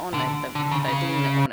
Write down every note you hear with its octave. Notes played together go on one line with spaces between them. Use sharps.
D3
D3
C#3
C#3